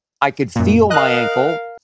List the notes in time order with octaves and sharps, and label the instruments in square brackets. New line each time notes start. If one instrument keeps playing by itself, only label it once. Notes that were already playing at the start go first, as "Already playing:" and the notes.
[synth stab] F#2 A#2
[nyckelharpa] A#4 F5 [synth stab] D#5 F#6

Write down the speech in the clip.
I could feel my ankle